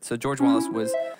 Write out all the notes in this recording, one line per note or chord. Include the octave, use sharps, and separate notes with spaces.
C#4
E4
C5
E5